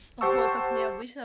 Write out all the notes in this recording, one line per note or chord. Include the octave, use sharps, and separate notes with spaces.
G4 C5 F#5 A5 C#6 E6